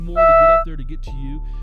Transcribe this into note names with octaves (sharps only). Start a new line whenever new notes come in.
E5